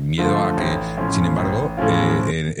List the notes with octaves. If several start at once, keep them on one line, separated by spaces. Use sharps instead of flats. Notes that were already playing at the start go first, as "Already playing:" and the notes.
D3 F3 A3
A1
A2 F3 C#4 F4
A1
A2 F3 C#4 F4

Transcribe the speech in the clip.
miedo a que, sin embargo, en,